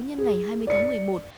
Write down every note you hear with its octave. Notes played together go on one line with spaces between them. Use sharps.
G#4
D5 C#7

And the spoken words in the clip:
nhân ngày 20 tháng 11